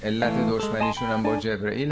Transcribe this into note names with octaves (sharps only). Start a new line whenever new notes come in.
E3 A3 F5
G#3 A4
D#5 G#5 A5 C6
G5 B5
D4 D5 G#5